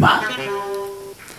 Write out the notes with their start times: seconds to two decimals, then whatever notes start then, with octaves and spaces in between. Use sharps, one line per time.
0.21 G#3
0.29 B3
0.37 C3
0.46 G3